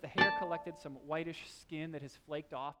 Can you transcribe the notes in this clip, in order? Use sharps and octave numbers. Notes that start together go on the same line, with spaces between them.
D5 A5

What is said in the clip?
the hair collected some whitish skin that has flaked off